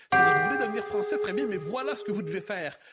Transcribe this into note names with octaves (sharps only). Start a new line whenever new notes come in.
G4 G#4 F#5